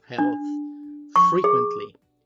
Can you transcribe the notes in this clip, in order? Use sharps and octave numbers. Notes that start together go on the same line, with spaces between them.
D4
C#6
G#4